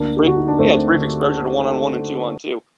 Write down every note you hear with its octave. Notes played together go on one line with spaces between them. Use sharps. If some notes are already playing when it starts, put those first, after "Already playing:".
Already playing: D2 A#3 D4
G4
D3 F#4
D#4
D4
D2 A3 C4
D3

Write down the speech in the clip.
brief, yeah, it's brief exposure to one on one and two on two.